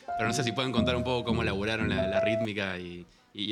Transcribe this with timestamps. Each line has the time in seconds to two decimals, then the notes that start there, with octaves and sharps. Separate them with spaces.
0.08 F5
0.25 B2 F#3
0.77 E2 B2 F#3 D#5
1.29 E2 B2 F#3
1.80 E2 B2 F#3
1.98 E5
2.15 E5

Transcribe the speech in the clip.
pero no sé si pueden contar un poco cómo elaboraron la, la rítmica y, y